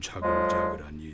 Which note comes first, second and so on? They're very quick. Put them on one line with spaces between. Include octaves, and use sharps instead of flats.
F#3 G#3 F3 D3